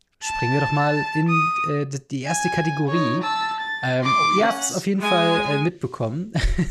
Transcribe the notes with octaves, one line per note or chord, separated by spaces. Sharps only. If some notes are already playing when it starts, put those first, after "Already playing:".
A5
D#6
G#5
D#4 C#5
A5 E6
A6
C6 D6
C#4 F#5
G#3 G#5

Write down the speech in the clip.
springen wir doch mal in äh, die erste Kategorie. Ähm, Oh, Ihr yes. habt es auf jeden Fall äh, mitbekommen,